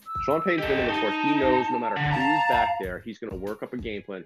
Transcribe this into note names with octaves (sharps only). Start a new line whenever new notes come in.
E6
G4 A4 D#5
D#4 A5
D3
F5 A5 A#5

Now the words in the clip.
Sean Payton's been there before. He knows no matter who's back there, he's going to work up a game plan.